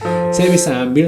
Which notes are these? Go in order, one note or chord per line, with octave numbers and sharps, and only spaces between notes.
F3 A4